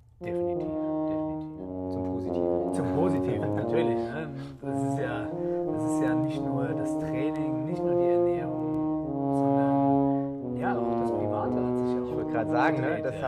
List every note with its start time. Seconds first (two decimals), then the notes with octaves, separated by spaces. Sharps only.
0.21 F3
0.56 D#3
1.57 F#2
2.25 F2
2.60 F#2
3.28 G#2
3.62 A#2
4.63 C#3
4.98 D#3
5.31 F3
5.66 D#3
6.33 C#3
6.66 D#3
7.01 D#3
7.69 F3
8.37 D#3
9.05 C#3
10.41 B2
10.74 A#2
11.09 G#2
11.43 B2
12.11 D#3
12.45 D#3
12.78 D#3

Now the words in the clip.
Definitiv, definitiv. Zum Positiven hin. Zum Positiven, natürlich. Ne? Es ist ja, es ist ja nicht nur das Training, nicht nur die Ernährung, sondern ja, auch das Private hat sich ja auch. Ich wollte gerade sagen, ne, gedreht, ne, das ja.